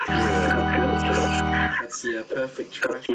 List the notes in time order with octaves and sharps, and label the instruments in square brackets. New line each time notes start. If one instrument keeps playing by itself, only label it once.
[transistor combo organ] D#2 G3 F#5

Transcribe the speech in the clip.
Yeah. That's good. That's the uh, perfect trophy.